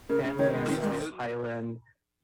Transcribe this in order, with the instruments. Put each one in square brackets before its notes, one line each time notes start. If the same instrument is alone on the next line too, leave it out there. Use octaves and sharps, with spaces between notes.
[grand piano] C#3 [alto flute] A#4
[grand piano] C#3
[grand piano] D#3 [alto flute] C#5
[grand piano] G#3
[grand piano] D#3 [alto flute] C#4
[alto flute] G#3